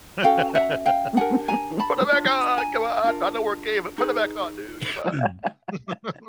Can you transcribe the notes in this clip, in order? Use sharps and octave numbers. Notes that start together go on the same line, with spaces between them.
C#4 F#4 A4 F5 G5
E5 F#5
F5 G5
D4 G4 A#4 F#5 G#5
G#5 A#5
A5 B5
D4 F4
G#5 A#5
D4 F4 A#4
D#4 G#4 B4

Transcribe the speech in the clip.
put it back on. Come on. I know we're gay, but put it back on, dude. Come on.